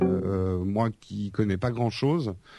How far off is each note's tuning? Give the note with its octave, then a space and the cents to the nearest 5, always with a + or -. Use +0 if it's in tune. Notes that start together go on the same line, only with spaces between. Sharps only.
F#3 -10 C4 +5 F#4 +30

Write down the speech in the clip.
Euh, moi qui connais pas grand chose,